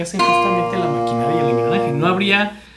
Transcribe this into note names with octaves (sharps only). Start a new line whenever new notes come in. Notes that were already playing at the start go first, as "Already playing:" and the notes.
A#2 A#3 F4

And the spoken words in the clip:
hacen justamente la maquinaria y el engranaje. No habría,